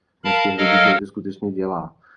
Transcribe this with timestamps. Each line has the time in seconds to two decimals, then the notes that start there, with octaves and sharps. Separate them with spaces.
0.24 A#4 F5 A5 B5
0.58 F#3 A4 A#4 D#5 F5 F6